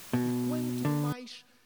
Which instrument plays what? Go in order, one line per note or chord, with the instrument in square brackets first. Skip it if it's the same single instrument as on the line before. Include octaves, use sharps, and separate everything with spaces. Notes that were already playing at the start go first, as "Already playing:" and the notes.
[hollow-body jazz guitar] B2
D3